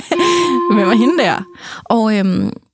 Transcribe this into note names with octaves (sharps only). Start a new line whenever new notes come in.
F4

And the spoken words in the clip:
hvem er hende der? Og, øhm,